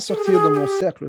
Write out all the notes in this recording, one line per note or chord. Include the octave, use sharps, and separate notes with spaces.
A4
G#4
G4
G#4
G#4
G4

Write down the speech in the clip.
sortir de mon cercle,